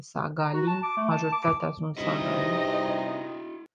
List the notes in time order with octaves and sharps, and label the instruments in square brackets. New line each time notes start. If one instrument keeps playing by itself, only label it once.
[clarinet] A#5
F#4
A5
D6
A3
A5
D6
[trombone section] G2 C3 [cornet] D#4 [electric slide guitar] E4 F#4 [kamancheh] D#5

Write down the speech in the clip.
Sagalin, majoritatea sunt sagalin.